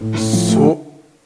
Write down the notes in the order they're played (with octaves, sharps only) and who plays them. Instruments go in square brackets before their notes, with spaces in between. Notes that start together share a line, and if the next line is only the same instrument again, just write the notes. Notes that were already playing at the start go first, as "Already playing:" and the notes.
[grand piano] A2
A2
F3
A3
G4